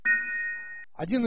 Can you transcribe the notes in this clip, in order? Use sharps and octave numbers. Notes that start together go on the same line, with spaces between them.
F#6 A#6 D#7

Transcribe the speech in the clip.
Один